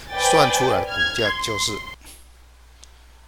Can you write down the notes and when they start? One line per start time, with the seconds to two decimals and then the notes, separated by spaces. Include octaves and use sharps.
0.12 B4 C5 D5 G5 G#5 A6
0.87 F6 G#6
1.26 C6